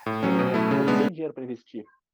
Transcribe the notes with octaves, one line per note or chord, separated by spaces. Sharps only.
A2
F#3 C#4
B2
A3 E4
C#3
G#3 B3 D4